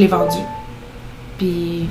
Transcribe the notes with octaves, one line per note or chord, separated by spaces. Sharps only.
A4
D5
A5